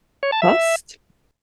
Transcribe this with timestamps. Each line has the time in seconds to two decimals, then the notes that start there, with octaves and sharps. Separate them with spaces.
0.23 C#5
0.32 A5
0.42 E5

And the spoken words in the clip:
passt.